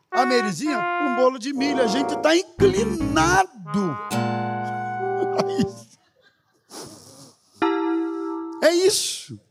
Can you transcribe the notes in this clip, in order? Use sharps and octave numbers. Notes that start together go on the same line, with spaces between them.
F#4
F4
A1 E2 F#3 A#3
G#1 G#2 E3 C4
D2 G3 A3
A#1 G#2 C#4
C2 D3
G#3
A#2 G#3 F#5 A5
G4
E4 G4 A5 A#5 D6 E6